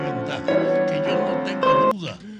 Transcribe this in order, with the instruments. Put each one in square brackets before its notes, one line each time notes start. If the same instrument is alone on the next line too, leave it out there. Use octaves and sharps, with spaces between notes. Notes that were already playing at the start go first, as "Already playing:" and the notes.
Already playing: [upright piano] D3 F3 A3 C#4
[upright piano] E3 G3 B3 D4 [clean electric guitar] C#5
[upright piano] F2 D3 F3 A3 C4
[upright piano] B2 G#3 C#4 E4 [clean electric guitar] C5